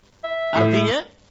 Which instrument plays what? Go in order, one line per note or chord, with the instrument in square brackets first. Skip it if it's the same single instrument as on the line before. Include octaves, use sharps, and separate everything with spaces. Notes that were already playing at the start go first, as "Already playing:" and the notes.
[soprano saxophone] E5
[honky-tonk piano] A2